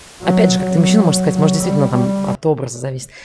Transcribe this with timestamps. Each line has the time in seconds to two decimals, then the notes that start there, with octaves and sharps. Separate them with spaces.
0.22 F#3
0.78 F#3
1.35 F#3
1.63 G3
1.91 G3